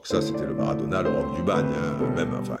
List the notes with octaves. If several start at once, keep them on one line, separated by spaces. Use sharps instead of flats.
D3 A3 E4 C5
D5
D3 A3 E4 D5
D3 A3 C4 C5
D3 A3 C4 B4
B2 G3 B3 A4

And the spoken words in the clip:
que ça, c'était le Maradona, le rock du bagne, hein, même, enfin,